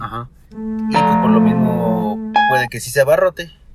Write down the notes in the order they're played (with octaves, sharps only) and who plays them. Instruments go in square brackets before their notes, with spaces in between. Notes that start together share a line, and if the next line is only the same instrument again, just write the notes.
[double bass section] A3
[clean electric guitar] F3 A#5
G#5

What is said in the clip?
Ajá. Y pues por lo mismo puede que sí se abarrote